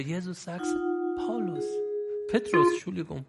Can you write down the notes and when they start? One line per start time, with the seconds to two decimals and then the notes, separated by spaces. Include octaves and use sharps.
0.59 D#4 F4 F#5
1.55 G#4
2.54 F4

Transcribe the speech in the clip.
Jesus sagt, Paulus, Petrus, Entschuldigung,